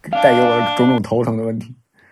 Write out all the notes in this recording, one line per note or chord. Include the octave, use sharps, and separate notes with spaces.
D4 F5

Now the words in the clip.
带给我的种种头疼的问题，